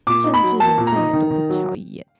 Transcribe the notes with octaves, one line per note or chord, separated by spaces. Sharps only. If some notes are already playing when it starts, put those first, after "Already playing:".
A#2 D6
D#4
B5
F#3
A#3 A5
A#2
A#5
D#4
D#3
D#3
F#3